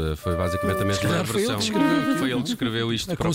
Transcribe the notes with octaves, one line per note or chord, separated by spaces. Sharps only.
D5
D#4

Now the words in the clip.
Eh, Foi basicamente a mesma foi ele versão. que escreveu aquilo. Foi ele que escreveu isto para o.